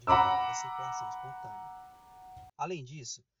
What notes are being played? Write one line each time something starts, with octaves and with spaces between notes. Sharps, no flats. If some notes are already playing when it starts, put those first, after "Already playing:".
F#5 A#5 B5 D6 E6